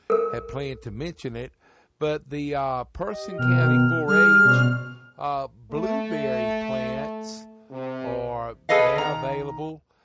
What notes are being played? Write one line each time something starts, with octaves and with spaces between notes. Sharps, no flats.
A4 A#4
G4 D#5
B2 D#3 G5 F6
G3 G#4 F6
B2 C#4 C5 D5
A3
C3
G#4 A4 B4 D#5 F5
D#3 A#5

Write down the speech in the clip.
had planned to mention it, but the uh, Person County 4-H uh, blueberry plants are now available,